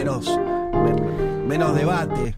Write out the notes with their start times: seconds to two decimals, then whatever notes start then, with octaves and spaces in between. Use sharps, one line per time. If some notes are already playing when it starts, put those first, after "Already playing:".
Already playing: D2 D3 F3
0.27 F4
0.37 G4
0.47 F4
0.73 G2 D#3 G3 F4 G#4
1.18 G4
1.55 F4
1.64 G2 D#3 G3 G4
2.10 G#4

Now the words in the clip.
menos men- menos debate.